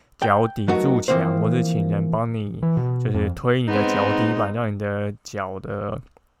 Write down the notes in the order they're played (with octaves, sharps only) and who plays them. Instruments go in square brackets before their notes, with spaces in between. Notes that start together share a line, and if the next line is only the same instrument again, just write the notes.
[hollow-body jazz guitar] G5
F#3 A3 B3 D#4 F#4 A#4
E3 F3 A#3 C4 C5
[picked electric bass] E3
B2
F2
[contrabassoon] G#2 [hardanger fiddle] B3 C4 [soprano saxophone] D#4